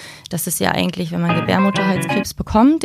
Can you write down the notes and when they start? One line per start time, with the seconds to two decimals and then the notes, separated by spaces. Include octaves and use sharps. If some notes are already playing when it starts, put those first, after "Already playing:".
1.29 A#2 D3 F3 F#3 D#4 G#4
1.45 A#2
1.59 C5
1.74 E3 F#3 G3 F4 G4 B4
1.95 C#3 E3 F#3
2.09 A#3 C4 C#4 F4 D5 G#5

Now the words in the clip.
das ist ja eigentlich, wenn man Gebärmutterhalskrebs bekommt.